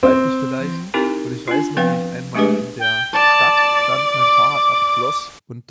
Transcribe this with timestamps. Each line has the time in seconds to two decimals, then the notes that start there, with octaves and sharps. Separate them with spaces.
0.03 C4
0.94 C4 D#4 E4 G4 A#4
1.48 D4 F4
1.77 F3 B3 C4 B4 F5 G5
2.35 G#3 A3 D4 G4 G#4 B4
2.79 G5
3.13 D5 A5
4.19 D6